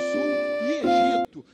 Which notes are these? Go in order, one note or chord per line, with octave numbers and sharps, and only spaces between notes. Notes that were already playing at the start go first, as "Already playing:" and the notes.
Already playing: C4 F4 D5
D4 G4
C4 F4 F5